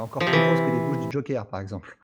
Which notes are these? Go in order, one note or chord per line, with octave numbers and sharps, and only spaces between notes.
F3
C3
E3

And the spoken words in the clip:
encore plus grosses que les bouches du Joker, par exemple.